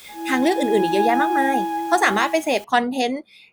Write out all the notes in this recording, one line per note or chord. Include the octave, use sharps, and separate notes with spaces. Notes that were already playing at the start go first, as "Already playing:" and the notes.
E4 G#5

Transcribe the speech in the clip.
ทางเลือกอื่นๆอีกเยอะแยะมากมายเขาสามารถไปเสพคอนเทนต์